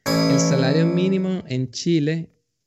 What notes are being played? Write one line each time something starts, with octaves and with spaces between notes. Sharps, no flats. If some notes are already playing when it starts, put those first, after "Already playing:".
A1 E4 C#5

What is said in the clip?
El salario mínimo en Chile